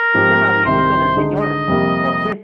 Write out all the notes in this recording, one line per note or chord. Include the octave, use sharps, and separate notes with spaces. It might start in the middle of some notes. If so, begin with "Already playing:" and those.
Already playing: A#4
G#2 F3 C4 G4
C2 C3 D#3 C5
D3 G#3 D#4
D#5
F2 C3 G3 A#3